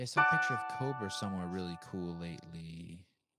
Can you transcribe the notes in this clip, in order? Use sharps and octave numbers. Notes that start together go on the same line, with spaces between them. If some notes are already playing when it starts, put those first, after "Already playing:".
D5 F#5 A5 D6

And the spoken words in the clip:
I saw a picture of Cobra somewhere really cool lately,